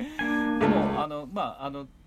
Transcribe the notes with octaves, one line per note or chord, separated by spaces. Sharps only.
A#3 D4 G#5
C#2 G#3 A3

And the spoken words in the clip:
でもあのまああの